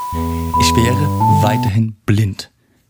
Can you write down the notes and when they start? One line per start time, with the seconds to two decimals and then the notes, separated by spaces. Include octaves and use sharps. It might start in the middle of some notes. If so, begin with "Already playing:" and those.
Already playing: B5
0.13 E2
0.54 E2 B5
0.87 G2
1.20 A2 A5
1.32 D3
1.42 B2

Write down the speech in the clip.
Ich wäre weiterhin blind.